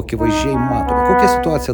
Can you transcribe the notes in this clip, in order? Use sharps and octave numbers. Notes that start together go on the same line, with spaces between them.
D#4
C#4
B3